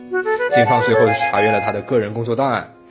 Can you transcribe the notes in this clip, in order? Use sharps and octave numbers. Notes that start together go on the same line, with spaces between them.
F#4
A4
B4
D5 F#5
F#5 A5
B4
A4 C#5
F5 G#5
F5 G#5
F5 G#5